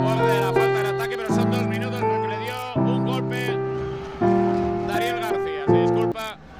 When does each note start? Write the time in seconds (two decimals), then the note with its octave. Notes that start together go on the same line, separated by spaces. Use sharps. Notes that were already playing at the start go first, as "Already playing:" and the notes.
Already playing: C3 F3
0.19 A#4
0.56 G4
1.29 A2 E3 G3
2.01 A4
2.76 C3 E3 G3
3.48 G4
4.21 A#2 G3 F4
4.94 F4
5.31 G4
5.67 A#2 F3 A4